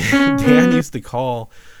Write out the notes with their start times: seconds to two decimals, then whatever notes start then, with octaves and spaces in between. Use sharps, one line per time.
0.12 C#4
0.44 B3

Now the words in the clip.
Dan used to call,